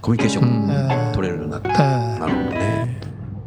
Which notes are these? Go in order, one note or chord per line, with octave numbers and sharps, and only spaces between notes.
C#3 F3 G3 G#3 C#4 G#4
D#2 D3 G#4 C#5 F#5 A5
F#4 G#5
D3 F#3 G3 B3 C4 D4
E4 D#5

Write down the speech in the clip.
コミュニケーションうん。ええ取れるようになった。ええなるほどね。